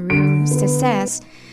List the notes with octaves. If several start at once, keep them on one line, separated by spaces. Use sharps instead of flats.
D3 D7
B3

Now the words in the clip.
real success.